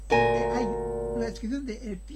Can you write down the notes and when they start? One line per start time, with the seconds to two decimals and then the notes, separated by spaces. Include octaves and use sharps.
0.10 D2 A#2 A#4 G#5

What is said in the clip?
eh, hay una descripción de